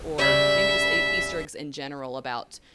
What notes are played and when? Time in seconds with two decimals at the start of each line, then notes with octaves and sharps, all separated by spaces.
0.18 C#3 G3 E5